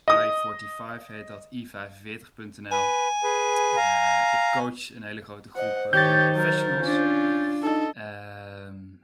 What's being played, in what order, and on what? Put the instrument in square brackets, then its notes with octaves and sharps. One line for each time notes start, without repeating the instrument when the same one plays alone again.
[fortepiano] D#5 D#6
[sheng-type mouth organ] B4 [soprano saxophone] G#5
[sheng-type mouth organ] G#4 B4
F5 A#5
[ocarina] C5 [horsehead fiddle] D#5 F#5
[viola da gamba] D#3 [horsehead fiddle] G4 C#5 [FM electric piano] G6 A6
[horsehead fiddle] F#3 A#4
[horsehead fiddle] C#4 [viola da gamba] D4 F4
[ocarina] D#4 [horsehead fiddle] A4 D#5